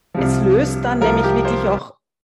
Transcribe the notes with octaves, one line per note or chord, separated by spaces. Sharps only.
C2 C3 F3
C2 C3 F3 A#4
G4
C5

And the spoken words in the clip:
es löst dann nämlich wirklich auch,